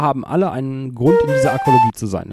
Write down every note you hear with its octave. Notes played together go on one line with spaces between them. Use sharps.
A#4
C5
G5
A5